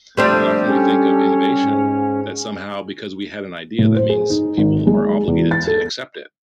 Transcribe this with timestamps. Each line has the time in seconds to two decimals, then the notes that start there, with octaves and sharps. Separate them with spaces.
0.17 F2 A#2 G3 A3 C4 D4
0.67 C#4 G4 A4
1.64 G#2
3.79 A2
3.96 C5
4.09 G#4
4.30 D#4
4.58 G#1
4.87 G#3
5.27 E2
5.51 A6
5.67 A4